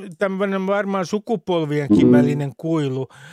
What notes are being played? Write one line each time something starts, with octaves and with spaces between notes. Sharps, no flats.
G#2
F2
B2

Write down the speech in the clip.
tämmöinen varmaan sukupolvienkin välinen kuilu,